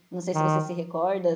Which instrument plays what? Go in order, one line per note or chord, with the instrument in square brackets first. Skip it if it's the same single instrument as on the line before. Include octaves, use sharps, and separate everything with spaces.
[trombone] D#3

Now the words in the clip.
Não sei se você se recorda,